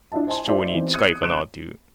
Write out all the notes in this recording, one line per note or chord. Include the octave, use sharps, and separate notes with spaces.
D4 E4 F4 D#5 A5
C5 D#5 G#5 A5 C6
D#4 F4 G4 C5 D5 E5
E3 B3 C4 D#4
D#6 F#6 G#6 C#7 D#7
C#2 C6 F#6 D7 E7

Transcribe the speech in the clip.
主張に近いかなっていう